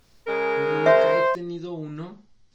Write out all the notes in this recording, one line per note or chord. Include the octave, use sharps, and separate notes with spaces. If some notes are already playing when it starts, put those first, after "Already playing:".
C#3 G#3 A#4
C5 E5